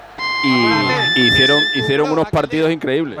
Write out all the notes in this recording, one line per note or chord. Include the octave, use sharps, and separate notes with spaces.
C6
A6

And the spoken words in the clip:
y, hicieron, hicieron unos partidos increíbles.